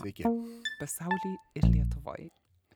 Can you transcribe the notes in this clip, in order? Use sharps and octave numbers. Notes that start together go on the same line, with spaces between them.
A#3
A6
A5
A#1